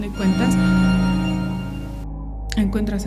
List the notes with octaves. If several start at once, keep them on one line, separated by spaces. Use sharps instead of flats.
F#2 C3 F#3 D#4 F6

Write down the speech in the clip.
de cuentas encuentras